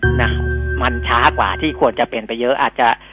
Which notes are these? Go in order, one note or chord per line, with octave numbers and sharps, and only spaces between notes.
D2 A#2 F#4 G6